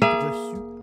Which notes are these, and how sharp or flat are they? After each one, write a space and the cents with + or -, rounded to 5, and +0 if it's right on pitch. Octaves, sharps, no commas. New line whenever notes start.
A#3 +20 G#4 +0 E5 +45